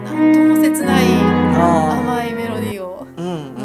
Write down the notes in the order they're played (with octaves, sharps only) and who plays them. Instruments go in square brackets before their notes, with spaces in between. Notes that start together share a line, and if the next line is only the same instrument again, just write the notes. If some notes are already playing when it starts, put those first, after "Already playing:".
Already playing: [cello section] B2 G#3 B3
D#4
F2 D#3 G#3 B3 F#4
G#4
A#4
G#2 F#3 B3